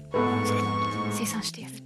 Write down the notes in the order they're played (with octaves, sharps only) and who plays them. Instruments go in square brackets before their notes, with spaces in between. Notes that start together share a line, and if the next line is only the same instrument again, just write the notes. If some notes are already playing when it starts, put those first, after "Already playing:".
[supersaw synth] G#2 [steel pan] B3 A4 B4 [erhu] C#6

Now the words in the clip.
さ生産してやる。